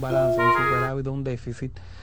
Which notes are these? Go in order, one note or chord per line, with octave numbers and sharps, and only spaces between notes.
F4 E5
A#4 C6
G#4